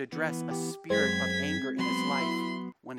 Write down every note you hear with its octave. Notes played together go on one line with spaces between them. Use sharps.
E3 B3
G4
F#2 G#3 C4 G#6 B6
F#3 B3 B5 C6
E4